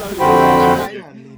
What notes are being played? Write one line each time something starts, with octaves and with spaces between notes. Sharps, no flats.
F2 D3 F#4 C5 G5 B5